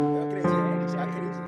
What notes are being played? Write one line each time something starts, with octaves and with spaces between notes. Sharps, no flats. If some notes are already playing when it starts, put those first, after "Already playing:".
Already playing: D3
F3